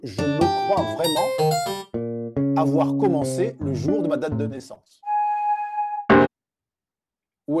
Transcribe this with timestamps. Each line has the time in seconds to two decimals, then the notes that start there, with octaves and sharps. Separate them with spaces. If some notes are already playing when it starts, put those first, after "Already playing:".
0.18 D4
0.41 G4
0.77 E4
1.04 A#5
1.16 C5
1.38 D#3
1.51 F5
1.66 G3
1.94 A#2
2.37 C#3
3.22 C3
3.61 G1
3.88 D4
4.32 A2
5.03 G#5
6.09 A#1 C3